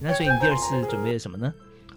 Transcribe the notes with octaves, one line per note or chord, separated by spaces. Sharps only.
C#5 G5
G5
C5
G#5
C5 A#5
C6
A#5
C5
G#4
A#4